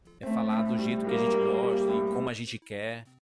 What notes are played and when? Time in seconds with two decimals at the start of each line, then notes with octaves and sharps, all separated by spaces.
0.23 A3 C4
0.52 A2
0.79 G3
1.07 G3 A#3
1.34 G3
1.62 G4
1.90 A2